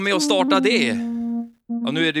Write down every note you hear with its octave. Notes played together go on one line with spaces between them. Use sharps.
D#4
D4
C4
D4
C4
A#3
A#3
A#3
C4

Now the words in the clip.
med och starta det. Ja, nu är det